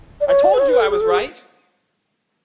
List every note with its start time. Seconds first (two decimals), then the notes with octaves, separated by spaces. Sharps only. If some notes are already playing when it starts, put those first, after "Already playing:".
0.21 D5
0.28 C#5
0.42 D5
0.54 B4
0.59 C#5
0.69 B4
0.80 A4
0.90 G#4
1.01 A4
1.11 G#4